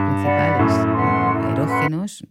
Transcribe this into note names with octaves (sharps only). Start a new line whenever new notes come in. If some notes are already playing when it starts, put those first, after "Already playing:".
Already playing: G2
D5 F#5 B5
F#2 A2 E4
B4 F#5 C6
E4
B4 F#5 C6